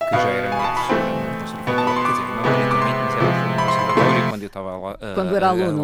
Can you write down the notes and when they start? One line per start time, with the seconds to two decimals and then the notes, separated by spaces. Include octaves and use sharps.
0.01 E5
0.13 B2 B3 F5
0.52 G#5
0.59 B5
0.64 A5
0.77 B5
0.89 E3 A3 C4
1.67 B2 B3
1.78 A5
1.87 B5
1.96 C6
2.05 D6
2.44 C3 G#3 B3
2.71 D6
2.82 C6
3.20 C3 F3 G#3
3.58 B5
3.68 C6
3.79 B5
3.89 C6
3.97 C3 F3 A3 B5
4.09 C6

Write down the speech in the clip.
que já era minha professora no conservatório, quer dizer, não diretamente, mas era professora no conservatório quando eu estava lá, quando era aluno.